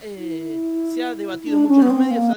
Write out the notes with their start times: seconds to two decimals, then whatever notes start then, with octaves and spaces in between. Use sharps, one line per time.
0.17 E4
1.47 D4
1.68 C#4
1.82 B3
1.90 C4
2.11 A#3